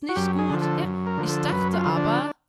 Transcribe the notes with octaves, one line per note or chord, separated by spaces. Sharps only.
F#4
F#2 G4
G#4
D3 F3
A4
F#2
A#4
D3 F3
A4
F#2 B4
F4
D3 F3
D4